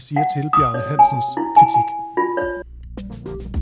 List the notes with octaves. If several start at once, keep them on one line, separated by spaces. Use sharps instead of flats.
F#5
D#6
C#5
G#5
E4
G#5
G#5
F4
C#5